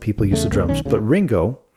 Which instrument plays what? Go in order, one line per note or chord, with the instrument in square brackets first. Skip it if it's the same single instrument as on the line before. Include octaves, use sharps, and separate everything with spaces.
[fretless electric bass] F1
E2 C#3 A3
C#2 A#3 C4
B1 D#3 C#4
D2 C#3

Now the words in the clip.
people use the drums. But Ringo